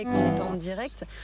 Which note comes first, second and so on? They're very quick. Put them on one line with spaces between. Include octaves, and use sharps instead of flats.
B3 G2 E3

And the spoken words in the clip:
et qu'on n'est pas en direct.